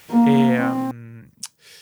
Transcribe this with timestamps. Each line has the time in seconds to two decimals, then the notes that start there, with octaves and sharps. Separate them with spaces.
0.10 A#3
0.58 C4